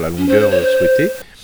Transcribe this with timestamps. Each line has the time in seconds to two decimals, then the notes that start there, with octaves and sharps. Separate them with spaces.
0.18 C#4
0.29 C5
0.40 C5
0.51 C#5
0.62 C5